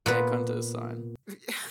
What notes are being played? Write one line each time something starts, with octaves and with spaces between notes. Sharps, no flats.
A#2 B3 B4